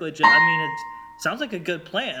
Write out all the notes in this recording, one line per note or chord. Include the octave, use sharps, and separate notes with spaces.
A#5 C6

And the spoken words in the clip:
Legit. I mean, it sounds like a good plan.